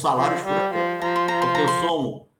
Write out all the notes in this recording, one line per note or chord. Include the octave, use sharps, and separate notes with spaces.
F3
G3
F3
F3 A#5
C6
A#5
C6
A#5
C6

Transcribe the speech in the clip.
salários fura-teto. Porque eu somo